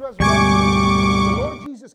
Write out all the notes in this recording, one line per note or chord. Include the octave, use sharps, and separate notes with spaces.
D2 G#2 B2 G3 G#5 C#6 D6